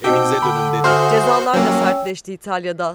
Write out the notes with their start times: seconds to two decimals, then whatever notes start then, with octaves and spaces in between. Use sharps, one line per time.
0.04 B2 C4 D#4 F#4 G5 A5 D6 E6
0.42 D3 B5
0.84 F#4 C5 E5 G#5 C6 D#6 F6
1.54 F#3 A#3 C#4 C#5 G5 E6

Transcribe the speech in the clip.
Evinize dönün dedim. Cezalar da sertleşti İtalya'da.